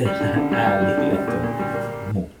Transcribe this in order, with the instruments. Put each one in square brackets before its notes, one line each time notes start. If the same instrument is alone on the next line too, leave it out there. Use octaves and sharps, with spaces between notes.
[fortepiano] G3
D3
D3
G3
G3
G3
D3
G3
A#2
A#2
G3
A#3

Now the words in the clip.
är den här ärligheten mot